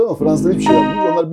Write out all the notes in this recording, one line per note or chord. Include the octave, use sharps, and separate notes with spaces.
G#1
D#4 A#5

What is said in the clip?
ama Fransızlar hiçbir şey yapmamış. Onlar